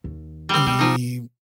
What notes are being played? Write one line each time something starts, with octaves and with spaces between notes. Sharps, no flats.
D#2
G3 C4
G3 G#3
F3 D#4